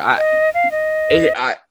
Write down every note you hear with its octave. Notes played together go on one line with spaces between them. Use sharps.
D#5
F5
D#5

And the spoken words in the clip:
I, I